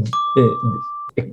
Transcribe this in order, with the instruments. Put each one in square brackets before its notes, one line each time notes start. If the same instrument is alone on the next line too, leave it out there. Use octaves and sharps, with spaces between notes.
[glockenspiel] D6